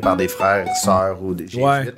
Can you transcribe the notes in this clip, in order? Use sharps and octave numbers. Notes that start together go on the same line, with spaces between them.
C#4
B4
A5
F#5
G2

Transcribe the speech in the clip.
par des frères, sœurs ou des jésuites, Ouais.